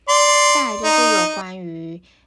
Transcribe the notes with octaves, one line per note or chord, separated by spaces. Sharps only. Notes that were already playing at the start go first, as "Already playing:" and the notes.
D5 C6
D#4